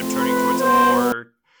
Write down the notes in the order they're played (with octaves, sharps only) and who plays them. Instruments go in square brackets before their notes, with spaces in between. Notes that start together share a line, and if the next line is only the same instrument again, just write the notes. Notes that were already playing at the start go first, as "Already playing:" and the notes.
Already playing: [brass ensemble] F3 A3 C4
[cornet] B4
[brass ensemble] B2 G3 B3 [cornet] C5